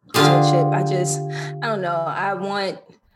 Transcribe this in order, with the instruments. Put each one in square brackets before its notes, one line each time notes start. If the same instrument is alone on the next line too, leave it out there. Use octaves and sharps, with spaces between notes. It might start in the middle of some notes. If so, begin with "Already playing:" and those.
[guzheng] D3 F4 G4 G#4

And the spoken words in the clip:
to a chip. I just I don't know. I want